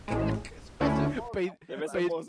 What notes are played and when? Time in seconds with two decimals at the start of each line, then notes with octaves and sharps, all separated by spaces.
0.08 A1 A2 G#3
0.81 D2 D3 A3 C#4 E4